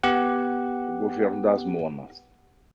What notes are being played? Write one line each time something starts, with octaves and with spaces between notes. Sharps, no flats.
B3 G4 F#5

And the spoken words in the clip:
O governo das monas.